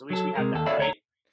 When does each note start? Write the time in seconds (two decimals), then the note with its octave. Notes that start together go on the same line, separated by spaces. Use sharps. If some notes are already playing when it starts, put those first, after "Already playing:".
0.10 F#3 A4
0.35 C3 G#3 A#4
0.54 D#2 A4
0.66 A4 C#5 D5 E5 F5 B5
0.78 D2 C#5 A#5